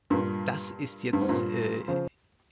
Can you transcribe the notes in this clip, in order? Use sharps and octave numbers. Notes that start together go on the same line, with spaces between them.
G2 A#2
G2
G#2
G2 A#2
C#3 F3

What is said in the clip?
Das ist jetzt äh,